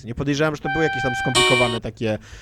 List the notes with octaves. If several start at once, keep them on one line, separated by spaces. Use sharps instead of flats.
G5
D#4 F#4 D7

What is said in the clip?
Nie podejrzewam, że to były jakieś tam skomplikowane takie